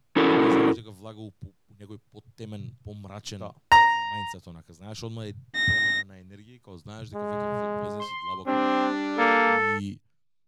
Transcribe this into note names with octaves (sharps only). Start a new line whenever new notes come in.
C#4 E4 F#4 A4 A#4
A#5
A#6
G#3
C6
G3 C4 D4
A#3 A4